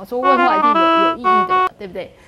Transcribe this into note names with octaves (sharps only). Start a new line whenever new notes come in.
F#4
F4
D#4
D4
E4
F#4
F#4